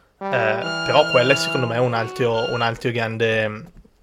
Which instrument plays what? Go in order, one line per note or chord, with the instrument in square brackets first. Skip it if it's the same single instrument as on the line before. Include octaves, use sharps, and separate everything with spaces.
[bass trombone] G3
[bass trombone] E3 [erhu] F6
[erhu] F#4
F6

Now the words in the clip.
eh, però quello è secondo me un altro, un altro grande